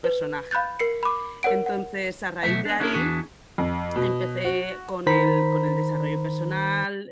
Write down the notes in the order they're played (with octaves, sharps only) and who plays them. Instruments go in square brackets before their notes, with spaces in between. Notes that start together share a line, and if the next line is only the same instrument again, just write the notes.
[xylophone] B4
F5 B5 F#6 G6 A6
A#4 C7 C#7
B5 D6
A#4 C#5 F#5 D7
F#5
[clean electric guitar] B2 F#3 G#3 A3 E5
B3 D4
B3 C#4 D4 E4 G#4 A#4
E2 E3 D4 F#4 G#4
[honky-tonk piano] F2
B2
F#4
[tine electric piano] D#3 C5 A#5 B5 B6